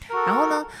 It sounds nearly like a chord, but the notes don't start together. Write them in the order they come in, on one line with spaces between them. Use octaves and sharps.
A#4 F#4 A4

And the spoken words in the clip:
然后呢，